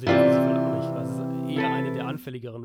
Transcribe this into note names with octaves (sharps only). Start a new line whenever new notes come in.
C3 E3 C4 E4 F4 D5
E4 A4 B4